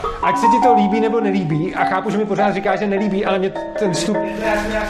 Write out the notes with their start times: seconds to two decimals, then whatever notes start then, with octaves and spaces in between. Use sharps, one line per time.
0.04 A#4 C#6 D#6
0.23 B5 C#6
0.33 C#4
0.43 A#5 C6
0.62 C#4 F#5 G#5
0.92 C#4
1.22 C#4
1.51 F#4
1.80 C#4 F5 G5
2.10 A#4
2.38 C5 F5 G5
2.67 C5 D#5 F5
2.97 E4 D5 E5
3.26 C5 C#5 D#5
3.55 E4 D5 E5
3.76 C#5 D#5
3.86 E4
3.95 D5
4.14 E4 C#5 D#5
4.44 E4